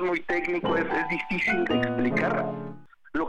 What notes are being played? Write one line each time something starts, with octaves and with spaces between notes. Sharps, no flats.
G5
D1 G#3 C4 A#4 A5 F#7
F#5 G5 A5 B5
A3 F5 F#5 F#6 D#7
A#2 B3 D#5 D#6 F7
C#3 F3 A3 D4 F4 C5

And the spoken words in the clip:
muy técnico, es, es difícil de explicar. Lo